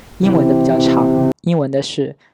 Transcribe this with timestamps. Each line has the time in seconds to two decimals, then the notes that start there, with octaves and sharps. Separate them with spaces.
0.23 C3 E3
0.69 E3
1.15 C#3